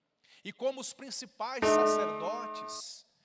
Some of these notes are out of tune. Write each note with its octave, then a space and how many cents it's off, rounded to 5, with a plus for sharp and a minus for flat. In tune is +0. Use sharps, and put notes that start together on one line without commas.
A3 -45 D#4 -35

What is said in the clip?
E como os principais sacerdotes